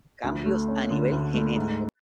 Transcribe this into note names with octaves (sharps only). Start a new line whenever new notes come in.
D2
A3
C#4
D3
D2
A3
G#2